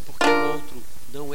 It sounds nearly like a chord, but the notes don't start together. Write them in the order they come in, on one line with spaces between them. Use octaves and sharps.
F4 D4 A#4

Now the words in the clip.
porque o outro não